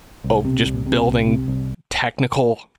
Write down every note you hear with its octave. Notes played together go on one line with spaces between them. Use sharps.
C2
C3
C2
C3
C2
C3
C2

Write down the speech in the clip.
oh just building technical